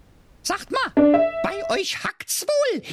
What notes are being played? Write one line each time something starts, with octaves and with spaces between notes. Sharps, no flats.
D4
E5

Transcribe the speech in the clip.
Sagt mal, bei euch hackt's wohl.